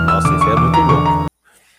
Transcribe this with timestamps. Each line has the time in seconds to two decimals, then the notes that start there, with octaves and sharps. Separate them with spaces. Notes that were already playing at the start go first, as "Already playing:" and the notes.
Already playing: E2 F6
0.08 E6
0.25 D3 D6
0.41 C#6
0.57 E2 D6
0.74 A#5
0.89 D3 C#6
1.06 A#5